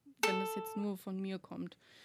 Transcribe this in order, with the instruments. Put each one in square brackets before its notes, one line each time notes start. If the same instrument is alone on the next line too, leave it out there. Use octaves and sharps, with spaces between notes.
[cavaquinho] A4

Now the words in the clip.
wenn das jetzt nur von mir kommt?